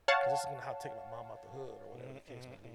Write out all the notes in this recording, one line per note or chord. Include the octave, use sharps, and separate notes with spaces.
C#5 F5 F#5 A5